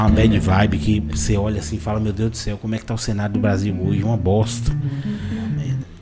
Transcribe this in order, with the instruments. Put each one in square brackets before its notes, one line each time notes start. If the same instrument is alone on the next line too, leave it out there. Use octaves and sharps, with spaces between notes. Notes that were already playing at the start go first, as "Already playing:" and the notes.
[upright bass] D#2 A3
[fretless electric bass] B3
F#3
D3
A#2
A#2
D3
C#3
G#3
F#1
A3
D3
C3